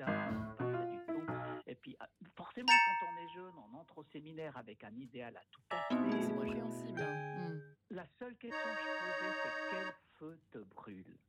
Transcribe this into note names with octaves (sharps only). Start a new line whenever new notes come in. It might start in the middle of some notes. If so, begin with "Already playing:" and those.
G#1
A2
B2
F4
E4
B1
A#5 G6 A6 C#7 E7
D5 E5 G#5 A#5
B2 B3 C4 D#4 E4
A3 G#4
D3 G#4 G5 G#5 G6
D#4 C#5 A#5